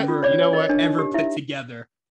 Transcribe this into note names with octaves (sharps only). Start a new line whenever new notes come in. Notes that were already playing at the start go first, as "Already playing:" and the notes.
Already playing: C#4
F4
C#5 D5
C#5
A#4 D#5
D4
D#4
G4
E4 E5